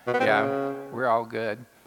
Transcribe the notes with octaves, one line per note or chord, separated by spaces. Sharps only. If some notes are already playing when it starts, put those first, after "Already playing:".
B2
B3
C4
C#3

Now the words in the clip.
yeah, we're all good.